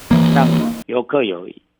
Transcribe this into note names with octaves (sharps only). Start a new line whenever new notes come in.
E3 A#3